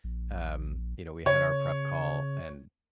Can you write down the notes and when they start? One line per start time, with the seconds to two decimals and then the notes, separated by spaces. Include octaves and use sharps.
0.04 A#1
1.26 C#3 C#5